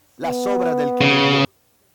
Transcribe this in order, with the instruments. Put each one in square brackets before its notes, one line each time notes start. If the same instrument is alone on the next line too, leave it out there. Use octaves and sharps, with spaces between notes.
[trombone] B3
[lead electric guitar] C#3